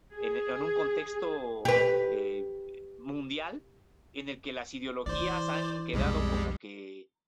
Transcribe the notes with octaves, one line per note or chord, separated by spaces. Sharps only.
G#4
G4 B4
E3 E4 C5 D5
B1 F2 G3 G#3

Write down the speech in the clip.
en, un contexto eh, mundial, en el que las ideologías han quedado como que,